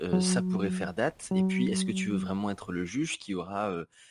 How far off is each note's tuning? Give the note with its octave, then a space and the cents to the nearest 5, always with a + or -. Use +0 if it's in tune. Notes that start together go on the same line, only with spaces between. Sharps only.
F#3 -10
F#3 +35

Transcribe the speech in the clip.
ça pourrait faire date. Et puis, est-ce que tu veux vraiment être le juge qui aura